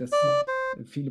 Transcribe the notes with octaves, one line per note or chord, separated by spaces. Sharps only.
D5
C5